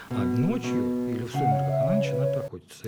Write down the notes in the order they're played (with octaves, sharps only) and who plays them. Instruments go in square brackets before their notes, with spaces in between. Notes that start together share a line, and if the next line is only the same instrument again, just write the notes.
[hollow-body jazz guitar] B2
B2
[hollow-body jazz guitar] C#3 [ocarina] F#5
[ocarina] C#5
E5
C#5
B4
C#5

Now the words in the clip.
А ночью или в сумерках она начинает охотиться.